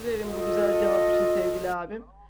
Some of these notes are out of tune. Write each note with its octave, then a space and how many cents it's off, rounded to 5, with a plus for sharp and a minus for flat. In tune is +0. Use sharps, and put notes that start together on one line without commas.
F4 +30 A4 +0 D#5 +0